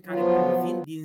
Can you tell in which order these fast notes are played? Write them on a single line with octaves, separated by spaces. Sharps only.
F#3 F4 B3 F3